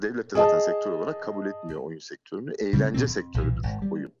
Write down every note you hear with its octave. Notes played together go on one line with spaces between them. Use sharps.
G#4 D#5 A5
C#3 G3 A3 C4
B2 D#3 C4
F2
B1 A#2 E3
G#1
G3